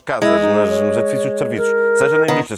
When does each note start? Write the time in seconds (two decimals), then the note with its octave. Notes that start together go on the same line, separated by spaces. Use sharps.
0.22 G#3 E4
0.42 D#4
0.70 C#5
1.57 A#4
2.28 D#3 B3